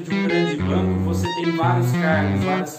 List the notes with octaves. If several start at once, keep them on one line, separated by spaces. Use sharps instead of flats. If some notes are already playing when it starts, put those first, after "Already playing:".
G3
G#4
F#2
A#5
E4
B2
F3
G2
F#3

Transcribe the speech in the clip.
de um grande banco, você tem vários cargos, várias